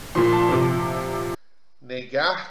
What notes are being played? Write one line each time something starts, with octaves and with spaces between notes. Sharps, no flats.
A#2 F3 C6
A5
C3 F3